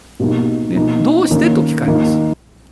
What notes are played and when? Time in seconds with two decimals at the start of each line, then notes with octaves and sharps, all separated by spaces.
0.20 B2 G3 A#3 D#4
0.76 B2 A#3 D#4
1.31 D#3 A#3 C#4
1.86 D#3 A#3 D#4